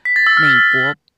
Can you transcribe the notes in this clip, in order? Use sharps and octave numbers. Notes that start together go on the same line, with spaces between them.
B6
A6
E6
F6
A6